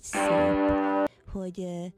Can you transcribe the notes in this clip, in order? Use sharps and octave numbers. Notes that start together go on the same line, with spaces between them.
G2